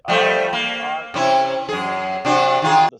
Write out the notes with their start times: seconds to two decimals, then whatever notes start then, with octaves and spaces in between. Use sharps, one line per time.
0.08 F3 G3 A3
0.53 A#3
1.14 C3 C#4 E4
1.69 F#2 G#4
2.25 C3 D4 F#4
2.62 D#3 F4 G#4